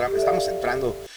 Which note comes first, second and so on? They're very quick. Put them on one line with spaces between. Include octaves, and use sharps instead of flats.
G4 A4 E5 D5 F5